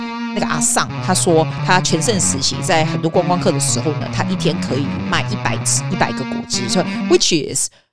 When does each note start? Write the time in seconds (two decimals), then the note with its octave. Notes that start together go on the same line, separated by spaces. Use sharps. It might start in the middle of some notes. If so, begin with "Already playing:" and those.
Already playing: A#3
0.89 C#3
0.98 B2
1.28 C#3
1.51 C#3
1.59 D3
1.90 D3
2.05 A#2
2.14 G2
2.22 F#2
2.52 C#3
2.68 C#3
2.83 E3
3.15 E3
3.22 D3
3.29 C#3
3.45 C#3
3.68 A#2
3.76 B2
4.01 B2
4.07 A#2
4.22 F#2
4.38 E2
4.53 F#2
4.68 A#2
4.84 F#2
4.99 G2
5.15 B2
5.31 B2
5.46 A#2
5.61 B2
5.77 C#3
5.92 A#3
6.54 G3
6.70 A#3
6.85 G3
6.95 A#3
7.01 G3